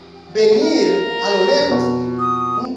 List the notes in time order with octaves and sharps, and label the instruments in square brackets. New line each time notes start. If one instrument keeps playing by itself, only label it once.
[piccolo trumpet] A#4
[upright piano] B2
[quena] D#6